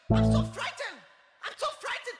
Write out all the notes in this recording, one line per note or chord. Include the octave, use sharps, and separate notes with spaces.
A1 A2 A3